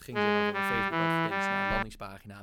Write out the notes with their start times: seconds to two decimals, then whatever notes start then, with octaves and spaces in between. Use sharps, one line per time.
0.14 G#3
0.53 G3
0.91 E3
1.30 G3